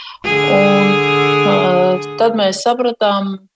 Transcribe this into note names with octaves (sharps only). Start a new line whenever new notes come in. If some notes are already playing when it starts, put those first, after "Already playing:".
D3 G#4